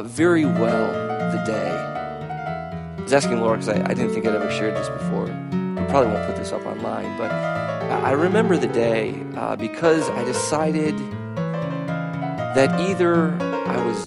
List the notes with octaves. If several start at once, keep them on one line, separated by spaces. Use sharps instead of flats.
A#2
F3 D#5 F5
D5 E5
A3 D#5 F5
A#2 D#5 F5
F#5
F3 D#5 F5
D#5 F5
D3
D5 E5
F#5
A#3 D#5 F5
D2 E5 F#5
D#3
F#5
F5
E2 E5 F#5
E2
G3
F#3 D#5 F5
C#3
F#3
A3
A3 D#5 F5
D5 E5
C3
D5 E5
D2 C#5 D#5
F3
C#3
F#3
F2 D5 E5
E5 F#5
F2 D#5 F5
D5 E5
G3
E4
B3
E4
F5
E3 D5 E5
D#5 F5
A2 D5 E5
C#5 D#5
E3 G4 A4
F#4 G#4
A2 F#4 G#4
F4 G4
F3 F#4 G#4
G4 A4
C#3 G4 A4
A4 B4
C#3
C#3
C4
D#4
D#4 B4 C#5
A#4 C5
G#3
A4 B4
B4
A2 A#4 C5
F3
G#3
A2
E3 B4 C#5
C5 D5
C#3
C5 D5
E3 D#5 F5
C#3
E5 F#5
A#2 D#5 F5
F#5
D#5 F5
F3
C5 D5
A#2
F3
C#4 B4 C#5
A#4 C5
F#3 A4 B4
G#4 A#4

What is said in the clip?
very well the day. I was asking Laura because I, I didn't think I'd ever shared this before. And we probably won't put this up online, but I remember the day uh, because I decided that either I was